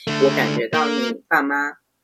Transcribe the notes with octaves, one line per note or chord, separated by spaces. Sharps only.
D3 A3
A#3